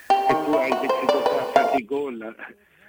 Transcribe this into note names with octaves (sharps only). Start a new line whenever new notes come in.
G4
D#3
E4
F#4
C5
D5
B4
F5